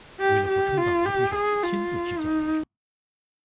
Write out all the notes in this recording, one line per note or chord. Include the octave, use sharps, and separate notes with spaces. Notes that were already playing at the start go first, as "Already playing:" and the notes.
G4
G4
F4
G4
G#4
F4
D#4